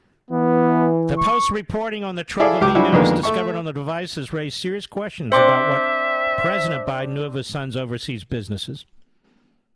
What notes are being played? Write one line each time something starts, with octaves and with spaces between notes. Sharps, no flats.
E3 B3
C#6
E4 G#4 A4 D5 E5 F5
C#2 G4 D6
F3 G3 G#3 D4 E4 F#4
F2 D3 D#3 G#3 A#3 B3
A3 E5 C#6
C4 D4 C5 E5 C6 D6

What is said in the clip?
The Post reporting on the trove of emails discovered on the devices raised serious questions about what President Biden knew of his son's overseas businesses.